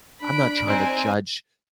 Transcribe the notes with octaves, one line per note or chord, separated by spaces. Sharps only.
D4 B5 D7
C4 D#4 C5 G#5